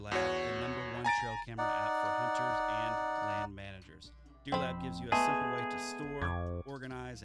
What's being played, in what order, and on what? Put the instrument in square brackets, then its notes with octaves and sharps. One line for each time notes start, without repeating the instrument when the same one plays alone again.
[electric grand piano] E2 F#4 C#5
G#5 A#5 A6 D7
[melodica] D#4 D5 F#5
[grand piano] F2 [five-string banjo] C4 B5
[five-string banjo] G#3 A3 [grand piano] B3 [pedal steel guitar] G#4
[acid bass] F2 [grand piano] C#6 D6 G#6